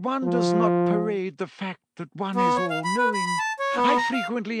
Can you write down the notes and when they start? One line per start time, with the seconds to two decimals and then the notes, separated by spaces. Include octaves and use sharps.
0.24 F3
2.34 B3
2.56 C#5
2.70 F5
2.84 B5
2.98 B4
3.14 B5
3.26 B5
3.39 A5
3.59 C#5
3.76 B3
3.97 A#5
4.13 F5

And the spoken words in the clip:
one does not parade the fact that one is all-knowing. I frequently